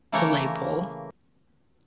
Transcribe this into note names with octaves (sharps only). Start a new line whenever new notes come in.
C#3 E3 A3 A#3 A#4 C#5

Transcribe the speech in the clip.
the label.